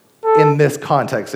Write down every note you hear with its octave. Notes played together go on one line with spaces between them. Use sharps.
A4